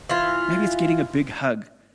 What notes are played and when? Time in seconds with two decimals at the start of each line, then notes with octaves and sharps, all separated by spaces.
0.09 E3 F4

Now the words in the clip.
Maybe it's getting a big hug